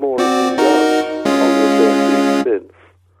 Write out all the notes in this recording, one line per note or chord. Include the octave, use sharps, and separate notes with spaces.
C4 F#4 D5
D#4 F#4 A#4
G#3 C#4 F4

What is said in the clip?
more has been done on the 30s since.